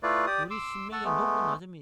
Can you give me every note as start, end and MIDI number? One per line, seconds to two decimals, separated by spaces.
0.03 0.26 57
0.03 0.26 64
0.03 0.26 65
0.03 0.26 71
0.03 0.26 74
0.27 0.43 67
0.27 0.43 74
0.27 0.43 87
0.50 0.88 84
0.50 0.88 86
0.50 0.88 88
0.92 1.04 69
0.92 1.04 78
0.92 1.04 85
1.04 1.54 56
1.04 1.54 57
1.04 1.54 59